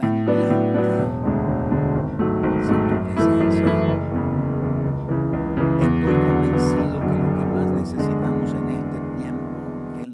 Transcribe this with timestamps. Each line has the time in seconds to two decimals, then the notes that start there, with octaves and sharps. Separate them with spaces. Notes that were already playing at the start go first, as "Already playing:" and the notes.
0.03 A2
0.27 F#3 B3 D4
0.50 A2
0.74 F#3 B3 D4
0.99 E1
1.23 D2 D3 G#3
1.48 E1
1.71 D2 D3 G#3
1.95 G#1
2.19 G#2 F#3 A3
2.43 G#1
2.68 G#2 F#3 A3
2.92 F#2
3.16 E3 A3 E4
3.40 F#2
3.63 E3 A3 E4
3.88 F#1
4.12 E2 C#3
4.36 F#1
4.60 E2 C#3
4.84 C#2
5.09 C#3 E3
5.33 C#2
5.57 C#3 E3
5.81 E2
6.05 D3 F#3 B3
6.29 E2
6.52 D3 F#3 B3
6.77 F#1
7.01 F#2 D3 F#3
7.25 F#1
7.50 F#2 D3 F#3
7.73 E2
7.98 D3 G#3
8.22 E2